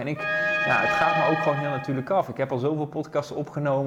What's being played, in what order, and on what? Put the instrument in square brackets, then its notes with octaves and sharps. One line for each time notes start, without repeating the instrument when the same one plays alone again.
[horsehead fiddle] D#5 G#5